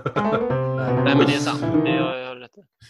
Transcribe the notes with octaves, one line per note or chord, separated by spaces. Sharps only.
G#3
A3
A#3
B3
C3 C4
B2 B3
C3 C4
C#3 C#4
D3 D4
E3 E4
D#3 D#4
F3 F4